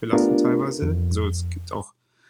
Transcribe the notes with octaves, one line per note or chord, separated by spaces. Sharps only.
A3 B3 D4 F4 G4 A#4
F2